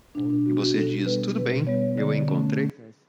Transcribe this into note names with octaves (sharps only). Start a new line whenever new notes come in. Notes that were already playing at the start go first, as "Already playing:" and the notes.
B2 D4
D4
G3 B3 F#4
F#4
B2 A4
G3 B3 B4
B2 B4
G3 B3 C#5
D3 D5
A3 C#4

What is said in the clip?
E você diz: tudo bem, eu a encontrei.